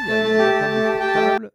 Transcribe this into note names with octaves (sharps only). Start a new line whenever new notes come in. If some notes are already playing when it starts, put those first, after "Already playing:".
Already playing: A5
A3
A3
G4
A3
A3
G4
G4 G5
A5
A3 G5